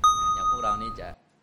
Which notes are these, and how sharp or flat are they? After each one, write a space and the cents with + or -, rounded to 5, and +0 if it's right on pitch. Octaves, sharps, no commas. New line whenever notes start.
D#6 +0